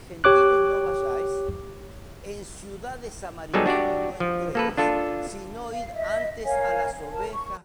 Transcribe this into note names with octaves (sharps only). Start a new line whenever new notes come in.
G4 C#5 D6 F#6
F#3 G3 B3 D#4 G#4 A4
D4 F#4 G4 D5
F3
A#3 A4 B4
D4 F4 A4
F5
D#5 E5
A#4 C#5 F5 G#5
A#4 A5
C#6